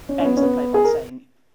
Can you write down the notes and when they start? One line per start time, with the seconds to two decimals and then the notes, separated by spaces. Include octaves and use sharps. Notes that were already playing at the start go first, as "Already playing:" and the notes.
0.09 C#4
0.19 C#4
0.25 B3
0.37 C#4
0.42 B3
0.74 G#4
0.84 A#4